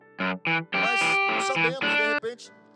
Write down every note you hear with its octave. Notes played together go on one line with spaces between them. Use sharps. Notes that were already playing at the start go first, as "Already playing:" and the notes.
F#2
E3
F#2 G4
E3
A2
E3
A2 D4